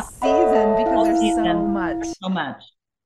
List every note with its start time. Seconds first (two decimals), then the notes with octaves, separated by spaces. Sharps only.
0.22 A4 C#5 D#5 E5 F#5 B5
0.53 E5 A5
0.86 E4 F5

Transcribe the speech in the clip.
whole season because there's so season. much so much